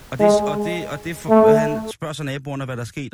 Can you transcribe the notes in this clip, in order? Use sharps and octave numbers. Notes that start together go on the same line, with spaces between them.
G#3
A3